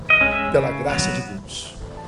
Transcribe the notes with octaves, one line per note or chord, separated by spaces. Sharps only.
D#5
G#3 C#4
E5
C#3
F#3 B3